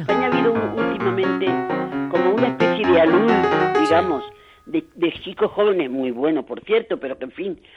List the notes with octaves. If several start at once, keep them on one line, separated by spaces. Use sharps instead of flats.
F2 G#4
C#3 F3 C4
G#2
F3 A#3 C#4
A#2
F#3 C#4
C3 F#4
D#3 F#3 C4
C#3
F#3 C4
C3
F3 C4
F#2
D#3 A#3 C#4
F2 F#4
G#4
D#3 F#3
F#4
G#4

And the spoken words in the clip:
España ha habido últimamente como una especie de alud, digamos, de, de chicos jóvenes muy buenos, por cierto, pero que en fin